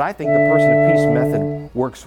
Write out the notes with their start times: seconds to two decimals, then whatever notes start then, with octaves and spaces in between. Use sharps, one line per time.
0.24 D3 E5